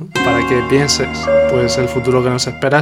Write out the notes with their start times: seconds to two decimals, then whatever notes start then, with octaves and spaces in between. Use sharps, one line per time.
0.15 D#2 C#4 F#4 C5 F5
1.23 C#5 C#6 D6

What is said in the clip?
para que pienses pues el futuro que nos espera.